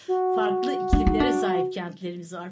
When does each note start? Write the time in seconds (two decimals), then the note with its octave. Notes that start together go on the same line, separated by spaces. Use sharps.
0.08 F#4
0.93 D4
1.07 D#4
1.20 D4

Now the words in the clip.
Farklı iklimlere sahip kentlerimiz var.